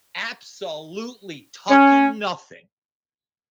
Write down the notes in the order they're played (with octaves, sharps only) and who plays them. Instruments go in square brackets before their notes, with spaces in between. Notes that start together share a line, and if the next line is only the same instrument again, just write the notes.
[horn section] C#4